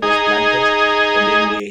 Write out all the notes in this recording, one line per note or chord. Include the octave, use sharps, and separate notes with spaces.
D#4 G#4